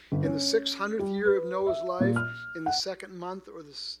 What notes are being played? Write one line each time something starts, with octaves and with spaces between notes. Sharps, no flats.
G1
C#4
G3
B4
E5
A#2
F6
F#5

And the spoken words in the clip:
In the 600th year of Noah's life, in the second month or the,